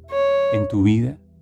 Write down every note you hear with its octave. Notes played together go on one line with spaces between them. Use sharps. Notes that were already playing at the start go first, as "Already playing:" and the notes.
C#5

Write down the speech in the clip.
En tu vida